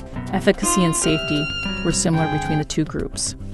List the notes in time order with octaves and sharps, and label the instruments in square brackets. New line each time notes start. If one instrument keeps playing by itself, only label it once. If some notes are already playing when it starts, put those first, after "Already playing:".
[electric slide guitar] F#2 B2
[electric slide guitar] D#4 [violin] F4
[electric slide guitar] G4 D#5 E5 [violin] F6
[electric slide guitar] F#3 G3
[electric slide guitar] G2 D3 [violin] G#4 G5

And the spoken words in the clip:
Efficacy and safety were similar between the two groups.